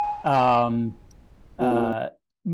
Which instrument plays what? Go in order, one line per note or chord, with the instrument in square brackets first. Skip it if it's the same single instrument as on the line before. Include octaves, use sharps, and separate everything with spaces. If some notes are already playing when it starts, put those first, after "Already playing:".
Already playing: [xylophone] G#5
[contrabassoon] B2
A#2